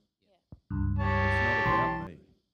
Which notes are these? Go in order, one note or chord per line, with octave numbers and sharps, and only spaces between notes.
C#2 G2
G4 C#5 A5
B1 E3 C6